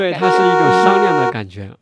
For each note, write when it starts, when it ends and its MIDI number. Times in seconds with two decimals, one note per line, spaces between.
0.21 1.29 66
0.21 1.29 70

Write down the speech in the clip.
对，他是一种商量的感觉。